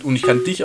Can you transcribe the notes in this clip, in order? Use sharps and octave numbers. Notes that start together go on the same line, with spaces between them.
F#4